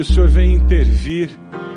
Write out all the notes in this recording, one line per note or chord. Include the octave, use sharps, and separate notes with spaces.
B1